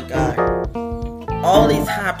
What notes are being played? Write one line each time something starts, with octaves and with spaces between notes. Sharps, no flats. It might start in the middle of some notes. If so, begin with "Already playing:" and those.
D2 A2 D#3
F3 F#4 G#4 A#4 D5 D#5
A#3
A4
G#1 D3 D#3 A3 D4 F4
E5 F#5 G#5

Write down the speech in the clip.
God, all these high